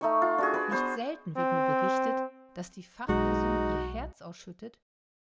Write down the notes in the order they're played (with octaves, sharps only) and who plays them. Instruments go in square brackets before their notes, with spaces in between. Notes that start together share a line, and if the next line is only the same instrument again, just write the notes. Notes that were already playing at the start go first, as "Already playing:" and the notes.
[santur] A3 D#4 C#6
F4
D4 F#4 G#4
B4 D5
B3 C5
[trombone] C4
[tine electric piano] B1 [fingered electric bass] G#3 [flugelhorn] D#4 [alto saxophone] F#4